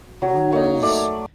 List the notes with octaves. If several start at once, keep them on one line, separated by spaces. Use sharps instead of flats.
F#3 C#5
A#3 D#4 C#5
A3 D5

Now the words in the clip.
rules